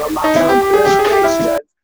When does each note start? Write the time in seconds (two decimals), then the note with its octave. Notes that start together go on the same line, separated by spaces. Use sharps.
0.24 D#4
0.36 E4
0.49 G4
0.61 G4
0.74 G#4
0.85 G4
0.99 G#4
1.12 G4
1.24 E4